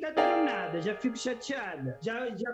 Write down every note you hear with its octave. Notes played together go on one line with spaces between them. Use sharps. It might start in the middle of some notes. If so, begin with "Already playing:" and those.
G#4 A#4 D5 F5 G5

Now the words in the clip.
tá dando nada, já fico chateada. Já, já